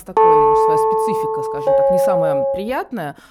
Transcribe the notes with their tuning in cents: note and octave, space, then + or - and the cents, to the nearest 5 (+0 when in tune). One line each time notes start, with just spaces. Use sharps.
A4 +0 A5 +0 C#6 -25
C#5 -20 G#5 -15